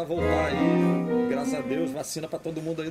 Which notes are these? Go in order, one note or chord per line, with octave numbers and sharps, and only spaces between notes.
E2 D#4 G#4 B4 C5 F5
F3 B3 C#4 D#4 G4
B3 A#4
C4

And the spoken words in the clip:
a voltar aí. Graças a Deus, vacina pra todo mundo aí.